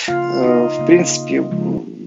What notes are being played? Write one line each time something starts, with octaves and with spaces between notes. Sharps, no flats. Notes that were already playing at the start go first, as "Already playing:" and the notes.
C#3 A#3 F4 F5
D#4 D#5
C#3 A#3
C#3 F3 G#3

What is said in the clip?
Э, в принципе,